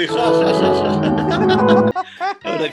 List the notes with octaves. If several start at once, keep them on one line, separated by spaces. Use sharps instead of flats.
E3 A4
B4
E3
A4
F#2 G#4
F#2 F#4
G#3
D#3
D#2
G#3
A2 F#4
G#4
G#3
B4
A2